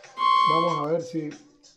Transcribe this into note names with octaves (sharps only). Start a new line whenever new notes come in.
C6 C#6